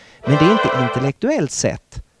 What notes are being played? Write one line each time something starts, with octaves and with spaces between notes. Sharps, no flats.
A4 B4 C5 D5 E5 G5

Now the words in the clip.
Men det är inte intellektuellt sett